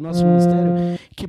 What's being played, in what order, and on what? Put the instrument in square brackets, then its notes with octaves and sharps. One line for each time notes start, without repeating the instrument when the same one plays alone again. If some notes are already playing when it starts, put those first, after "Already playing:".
[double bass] F3